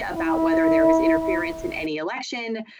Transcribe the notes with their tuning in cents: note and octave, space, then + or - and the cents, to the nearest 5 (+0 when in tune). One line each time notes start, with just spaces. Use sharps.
E4 -25